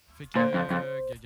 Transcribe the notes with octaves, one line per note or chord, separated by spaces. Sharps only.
A#2 C5
F2
F2